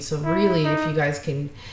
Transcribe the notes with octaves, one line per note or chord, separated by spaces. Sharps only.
E4
D#4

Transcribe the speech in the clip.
So really, if you guys can,